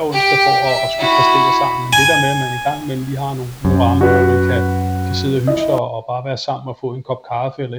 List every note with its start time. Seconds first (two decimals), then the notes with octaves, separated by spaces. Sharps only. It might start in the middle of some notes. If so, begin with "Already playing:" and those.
0.12 G4 G5
0.67 E5
0.99 E4 F#4
1.93 G#5
3.65 F#2
4.01 F#4 B4
5.47 E4 D#5